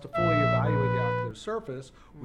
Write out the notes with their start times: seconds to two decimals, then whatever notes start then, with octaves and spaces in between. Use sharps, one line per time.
0.15 A#1 E5
0.66 B4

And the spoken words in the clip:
to fully evaluate the ocular surface mm-hmm.